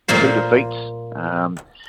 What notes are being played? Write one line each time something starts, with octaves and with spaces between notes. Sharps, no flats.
A#2 A#3 F4 C5